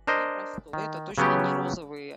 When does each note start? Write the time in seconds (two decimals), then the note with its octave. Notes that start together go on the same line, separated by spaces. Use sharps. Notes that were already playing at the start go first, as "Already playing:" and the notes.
0.07 D4 A#4 C5 D#5
0.73 D#3
1.18 C#3 F#3 B3 C#4 G4